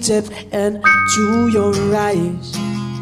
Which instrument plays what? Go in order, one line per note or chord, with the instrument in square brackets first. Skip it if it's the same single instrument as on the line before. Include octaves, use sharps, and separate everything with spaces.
[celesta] D#6 G6 C#7